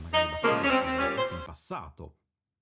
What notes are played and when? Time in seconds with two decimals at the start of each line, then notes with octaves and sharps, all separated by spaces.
0.13 D#4
0.42 C#3 F3 G#3 A#3
0.64 C#4
0.70 C4
0.87 C4
0.98 A#2 G3 C#4
1.18 C5